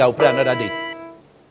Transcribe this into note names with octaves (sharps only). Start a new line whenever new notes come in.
E4 A#4 B4 D5 B5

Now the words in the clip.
I'll pray another day.